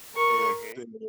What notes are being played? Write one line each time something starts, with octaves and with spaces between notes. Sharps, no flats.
A#4 C#6